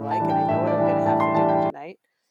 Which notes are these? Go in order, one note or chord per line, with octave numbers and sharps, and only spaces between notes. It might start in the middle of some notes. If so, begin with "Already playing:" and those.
Already playing: A2
A5
E3 G3 D4
G5
A2 E5
D5
E3 G3 D4
E5
A2 A5
C6
E3 G3 D4 A5
G5